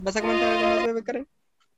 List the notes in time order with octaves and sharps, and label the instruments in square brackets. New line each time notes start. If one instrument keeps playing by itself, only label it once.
[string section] F4 D#5